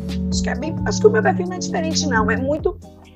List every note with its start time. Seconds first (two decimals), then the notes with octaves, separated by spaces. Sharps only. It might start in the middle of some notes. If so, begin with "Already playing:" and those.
Already playing: D#2 D3 F#3
0.63 A2 F#3 D4
1.55 F#2 D3 F#3
2.02 C4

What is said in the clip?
Acho que é bem, acho que o meu perfil não é diferente não, é muito